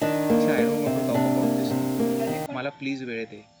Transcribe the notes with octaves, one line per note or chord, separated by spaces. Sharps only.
D#3 D4
A#3
A#3
C3
C3 D4
A#3
C3
A#3
D#3